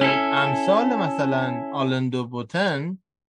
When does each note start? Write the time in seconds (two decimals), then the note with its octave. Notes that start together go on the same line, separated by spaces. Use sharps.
0.01 C#4 E4 A4